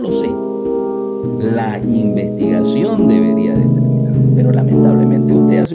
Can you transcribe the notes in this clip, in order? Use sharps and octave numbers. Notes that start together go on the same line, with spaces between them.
G#3 C4 E4 G4 A#4
G#3 C4 E4 G4 A#4
B2 G#3 B3 D#4
B2 G#3 B3 D#4
A3 C#4 E4 G#4
A3 C#4 E4 G#4
C3 D#3 G#3 B3
C3 D#3 G#3 B3
A3 D4 F#4 A4
A3 D4 F#4 A4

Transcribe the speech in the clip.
lo sé. La investigación debería determinar. Pero lamentablemente usted hace